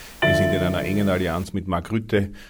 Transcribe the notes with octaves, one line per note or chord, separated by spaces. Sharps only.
D3 F3 E5 A6 D7 F#7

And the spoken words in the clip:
Wir sind in einer engen Allianz mit Mark Rütte,